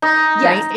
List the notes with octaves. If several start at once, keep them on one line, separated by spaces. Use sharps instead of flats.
D#4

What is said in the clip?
Yes. Right?